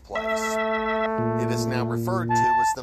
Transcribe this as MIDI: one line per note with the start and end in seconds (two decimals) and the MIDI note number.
0.15 1.94 57
0.15 1.06 76
1.18 2.44 46
2.30 2.71 81